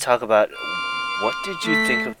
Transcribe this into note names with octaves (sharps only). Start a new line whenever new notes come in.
C6 D6 F6
A3 B6